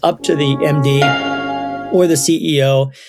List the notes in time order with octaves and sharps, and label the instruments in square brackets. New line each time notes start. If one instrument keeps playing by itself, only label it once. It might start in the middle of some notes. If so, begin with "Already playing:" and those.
[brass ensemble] G1 C#4
[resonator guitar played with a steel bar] F5